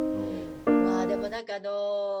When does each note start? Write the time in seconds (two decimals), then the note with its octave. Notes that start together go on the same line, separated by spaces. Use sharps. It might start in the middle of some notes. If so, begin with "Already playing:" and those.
Already playing: C4 D#4
0.67 A#3 D4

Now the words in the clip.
ですよ。そう。わあ、でもなんかあのー